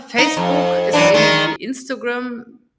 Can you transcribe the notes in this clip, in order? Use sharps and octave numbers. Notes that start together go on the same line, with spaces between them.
D#4
F2
F#2 E3 D4
D#3 G#3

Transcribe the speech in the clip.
Facebook ist ähnlich wie Instagram